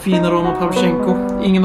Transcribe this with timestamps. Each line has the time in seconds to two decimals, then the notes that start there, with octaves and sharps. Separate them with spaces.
0.12 F3 D#4
0.44 F#4
0.60 F#3
0.76 B3
0.99 G#3
1.07 G3 B3